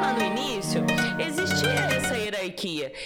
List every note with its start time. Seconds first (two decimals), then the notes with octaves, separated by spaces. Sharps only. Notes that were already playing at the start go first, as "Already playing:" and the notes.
Already playing: D#3 A3 D#4 G4
0.20 D#5
0.59 D#3 F#3 A#3
0.88 D#5
0.98 F#5
1.37 F#2 D3 F#3 F#5
1.50 F#5
1.64 G5
1.77 F#5
1.91 D#5
2.04 F#5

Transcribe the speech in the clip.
lá no início existia essa hierarquia